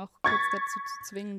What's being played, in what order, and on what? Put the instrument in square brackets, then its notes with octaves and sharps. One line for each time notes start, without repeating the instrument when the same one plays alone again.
[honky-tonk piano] C#6 G#6 A6 B6